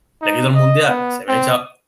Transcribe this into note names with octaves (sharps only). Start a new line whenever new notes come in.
D#4
D#5
B3
C4